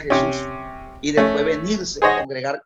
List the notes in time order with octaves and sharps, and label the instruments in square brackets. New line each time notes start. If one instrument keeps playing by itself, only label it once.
[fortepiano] C3 C#4
A3 C#4
G#4 C5 C#5 D#5 F#5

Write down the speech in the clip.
Jesús y después venirse a congregar